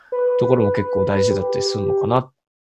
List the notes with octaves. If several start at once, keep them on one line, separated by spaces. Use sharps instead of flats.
B4
G4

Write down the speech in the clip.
ところも結構大事だったりするのかなっ